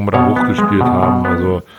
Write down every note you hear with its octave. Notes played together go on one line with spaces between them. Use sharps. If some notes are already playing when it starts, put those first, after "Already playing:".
B2 C#5
B3
G#3
B2
B2
B3